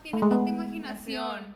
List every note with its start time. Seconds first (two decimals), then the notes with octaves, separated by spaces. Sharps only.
0.13 A3
0.22 G#3
0.31 B3